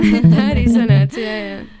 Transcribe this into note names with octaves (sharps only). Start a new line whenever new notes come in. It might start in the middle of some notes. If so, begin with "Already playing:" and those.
G#3
E3
G#3
D1
A#3
C#3